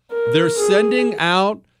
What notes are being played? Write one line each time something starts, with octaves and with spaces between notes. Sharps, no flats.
A#4
G#4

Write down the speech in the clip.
They're sending out